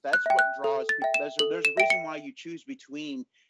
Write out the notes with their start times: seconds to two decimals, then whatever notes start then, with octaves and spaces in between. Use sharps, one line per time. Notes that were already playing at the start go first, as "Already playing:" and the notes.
0.13 F#6
0.26 E5 G5
0.39 F#6
0.64 A4
0.89 A6
1.02 E5 G5
1.14 E7
1.39 A4 F#7
1.65 E7
1.77 E5 G5 D7
1.90 C#7